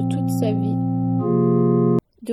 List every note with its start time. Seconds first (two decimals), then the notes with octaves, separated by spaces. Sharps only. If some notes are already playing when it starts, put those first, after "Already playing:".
Already playing: A#2 F3 C4
1.21 C3 F3 A#3 F4 G#4